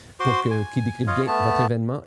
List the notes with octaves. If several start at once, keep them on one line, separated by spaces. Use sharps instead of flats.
F#4 C5 C6 D6
G#5
F4 C#5 D#5 F5
A3 B3 A5